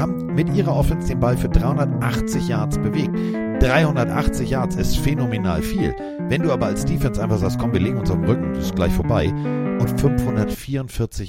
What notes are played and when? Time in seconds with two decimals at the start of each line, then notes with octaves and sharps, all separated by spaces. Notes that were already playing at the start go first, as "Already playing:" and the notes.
Already playing: B3
0.09 E2
0.29 F3
0.48 C#3
0.69 F2
0.90 F3
1.10 C3
1.30 F2
1.52 E3
1.71 C3
1.92 A#2
2.12 A3
2.33 F3
2.52 D3
2.73 G#3
2.93 F3
3.14 A3
3.34 E4
3.54 C4
3.75 E3
3.95 C#4
4.16 A3
4.36 E2
4.56 F#3
4.76 B2
4.97 D#3
5.17 B3
5.38 F#3
5.58 A3
5.78 G4
6.00 D4
6.19 F3
6.40 C4
6.60 G#3
6.80 C#3
7.01 G#3
7.21 F3
7.42 B2
7.61 A#3
7.82 G3
8.03 E3
8.23 C4
8.43 G3
8.64 F#2
8.84 F#3
9.04 D3
9.25 D3
9.45 B3
9.65 G3
9.85 B2
10.06 B3
10.27 G#3